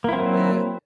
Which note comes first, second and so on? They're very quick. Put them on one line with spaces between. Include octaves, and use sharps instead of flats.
A#3 E4 C4 F#3